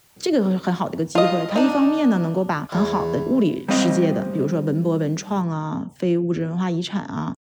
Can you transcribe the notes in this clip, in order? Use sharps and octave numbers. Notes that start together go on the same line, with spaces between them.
F4 D#5
D4 D#4
E2
G3 C4 D#5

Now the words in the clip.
这个很好的一个机会。它一方面呢，能够把很好的物理世界的，比如说文博文创啊、非物质文化遗产啊，